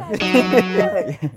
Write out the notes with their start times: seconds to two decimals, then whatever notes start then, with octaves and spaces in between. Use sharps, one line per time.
0.21 F#3 D#4
0.51 F#4
0.80 D#5